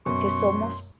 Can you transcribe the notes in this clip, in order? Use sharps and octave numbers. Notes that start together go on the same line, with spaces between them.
F#2 B2 C6 C#6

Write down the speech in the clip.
que somos